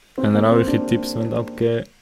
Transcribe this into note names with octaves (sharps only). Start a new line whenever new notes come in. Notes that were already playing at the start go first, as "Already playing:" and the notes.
C4
A#3
C4
D4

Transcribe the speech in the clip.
Wenn ihr auch eure Tipps wollt abgeben